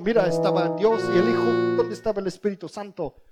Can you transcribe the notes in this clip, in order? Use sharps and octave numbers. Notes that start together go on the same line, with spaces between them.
E3 D#4
A#2 F3 F#4